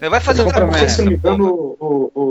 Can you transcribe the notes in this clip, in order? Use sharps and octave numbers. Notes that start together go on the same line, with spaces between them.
E2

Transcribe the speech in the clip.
Vai fazer outra coisa. se não me engano, o,